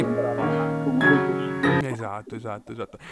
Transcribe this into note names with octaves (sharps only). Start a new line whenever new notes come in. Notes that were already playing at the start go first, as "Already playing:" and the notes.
Already playing: A#2 G#3 C#4
D#3 A#3 C#4
C#3 F#3 C#4 G#6
C#3 F3 A#6